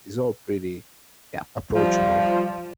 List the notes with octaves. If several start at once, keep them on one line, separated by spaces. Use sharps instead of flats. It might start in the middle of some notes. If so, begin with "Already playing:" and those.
F3 G3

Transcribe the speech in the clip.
is all pretty Yeah. approachable,